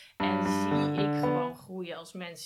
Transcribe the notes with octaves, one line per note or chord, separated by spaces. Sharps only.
G2
G2
D3
D3
B3